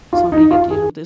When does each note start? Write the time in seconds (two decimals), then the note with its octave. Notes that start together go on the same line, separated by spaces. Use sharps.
0.13 F4
0.32 D#4
0.51 F4
0.70 G#4